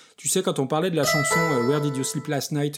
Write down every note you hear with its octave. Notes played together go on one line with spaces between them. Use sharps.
D#5 E5
A4 B4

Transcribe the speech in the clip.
Tu sais, quand on parlait de la chanson euh, Where Did You Sleep Last Night